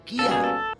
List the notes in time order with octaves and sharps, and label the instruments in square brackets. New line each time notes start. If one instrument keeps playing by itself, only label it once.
[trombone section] B2 G3 A#3 C#4 [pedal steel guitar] A4
[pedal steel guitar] G#4
A4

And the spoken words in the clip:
किया।